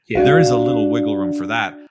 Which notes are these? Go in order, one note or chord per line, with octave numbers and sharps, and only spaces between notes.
D4 F#4 F5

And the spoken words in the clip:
yeah. there is a little wiggle room for that.